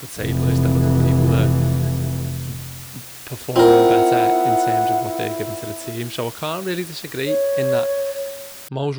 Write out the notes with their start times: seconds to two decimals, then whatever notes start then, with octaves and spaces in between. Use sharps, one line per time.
0.19 F1 E3
3.56 C4 E4 F4 A#4 F#5
7.26 C#5